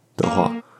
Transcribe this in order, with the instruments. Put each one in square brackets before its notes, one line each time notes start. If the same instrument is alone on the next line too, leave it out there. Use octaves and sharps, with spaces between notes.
[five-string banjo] A#3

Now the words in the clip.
的话，